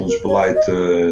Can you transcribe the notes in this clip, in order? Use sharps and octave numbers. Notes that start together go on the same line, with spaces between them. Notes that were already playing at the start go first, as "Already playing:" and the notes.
A#4
C#5
C#5
D#5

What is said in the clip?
ons beleid